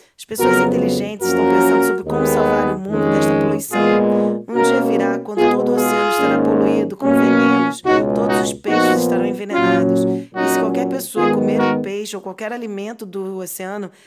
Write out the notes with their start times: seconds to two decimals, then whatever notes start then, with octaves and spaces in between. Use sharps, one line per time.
0.39 F2 C#3 F#3 B3 F#4 A#4
1.21 F#2 F3 A#3 C#4 F#4 A#4
2.04 D#2 D#3 G#3 B3
2.88 F2 D#3 G#3 C#4
3.71 A#2 G#3 B3 F4 G#4
4.53 B2 A#3 C#4 F#4 A#4
5.37 B2 G#3 B3 F4 G#4
5.78 F4 G#4
6.19 G#2 D#3 A#3 C#4
7.03 B2 A#3 C#4
7.85 C#2 B2 G#3 C#4 D#4 F#4
8.26 D#4 F#4
8.68 A#2 F3 B3 D#4 F#4
9.51 A#2 F#3 C#4 F4
10.34 A#2 F#3 C#4 D#4 F#4
11.17 G#2 D#3 G#3 B3 F4 G#4
11.58 F#4 A#4